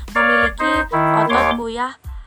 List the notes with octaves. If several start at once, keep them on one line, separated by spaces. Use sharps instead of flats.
C#5 D5 F5
D#4 C5
D#3 E4
D#2 C#5 C6 D6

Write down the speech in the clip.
Memiliki otot kuyah,